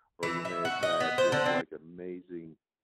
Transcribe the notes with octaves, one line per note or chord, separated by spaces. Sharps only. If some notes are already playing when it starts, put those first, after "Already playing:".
E3
E5
F#4
D#5
B3
C5
D3
C4